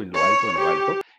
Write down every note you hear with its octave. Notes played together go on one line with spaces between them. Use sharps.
C#5
G4